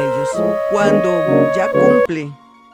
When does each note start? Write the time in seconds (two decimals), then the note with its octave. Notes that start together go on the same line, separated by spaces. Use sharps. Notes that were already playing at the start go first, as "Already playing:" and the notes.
Already playing: A#4 C5
0.34 A2 F3 G#3 C#5 D#5
0.80 D#2 D#3 G#3 B3 D4
1.26 C#3 F#3 A#3 D4
1.73 D2 C#3 F#3 B4 C#5